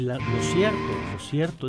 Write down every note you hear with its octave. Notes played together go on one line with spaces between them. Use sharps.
D#2 A2 D3 D#3 A#3 C6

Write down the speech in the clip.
la- lo cierto, lo cierto